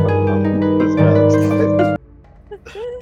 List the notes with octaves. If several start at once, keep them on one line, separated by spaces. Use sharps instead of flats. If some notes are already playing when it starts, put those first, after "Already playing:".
Already playing: G2 D#3 G3 B4
G#4
G4
D#4
B4
C5
G#2 D#3 G3 D5
B4
C5
D5
F5